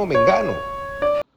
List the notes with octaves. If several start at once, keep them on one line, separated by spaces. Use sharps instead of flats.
C#5
D5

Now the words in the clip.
o mengano.